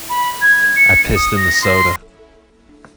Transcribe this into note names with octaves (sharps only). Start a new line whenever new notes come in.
B5
G#6
C#7
D#6
A#6
C6